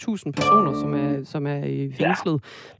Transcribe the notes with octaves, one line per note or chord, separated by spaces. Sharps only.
D2 D5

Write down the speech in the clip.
20.000 personer, som er, som er øh, fængslet ja.